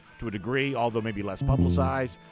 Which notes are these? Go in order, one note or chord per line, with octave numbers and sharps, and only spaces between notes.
C#3
C3
F2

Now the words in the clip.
to a degree, although maybe less publicized.